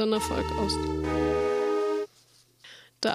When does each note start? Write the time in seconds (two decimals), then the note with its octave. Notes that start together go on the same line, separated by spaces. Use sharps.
0.15 D#2 A4 A#5
1.04 B3 D#4 G#4